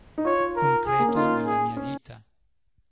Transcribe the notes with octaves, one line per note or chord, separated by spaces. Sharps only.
D#4
F4 C#5
A#4
G#4
A#3
C#4
D#4 F4
G#4
C#4